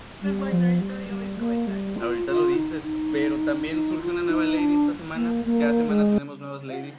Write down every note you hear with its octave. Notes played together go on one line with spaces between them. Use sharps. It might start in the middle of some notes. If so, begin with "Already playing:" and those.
G3
F3
G3
G3
A#3
G3
F4
F4
D#4
D#4
D#4
F4
D#4
D4
A#3
A#3
G#3